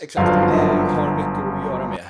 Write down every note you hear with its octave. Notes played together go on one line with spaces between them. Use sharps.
G1 F#2 D3 F3 F5
D#5
E5